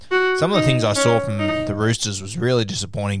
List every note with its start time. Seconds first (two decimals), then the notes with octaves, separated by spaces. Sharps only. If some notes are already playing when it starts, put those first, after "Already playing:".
0.11 F#4
0.54 D#4
0.96 C#4
1.39 D#4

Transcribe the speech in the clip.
some of the things I saw from the Roosters was really disappointing.